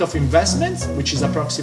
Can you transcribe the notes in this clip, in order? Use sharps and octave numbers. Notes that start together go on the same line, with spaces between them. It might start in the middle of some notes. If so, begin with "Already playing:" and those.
E2
B2 F#3
E2 C#5
B2 F#3
C#5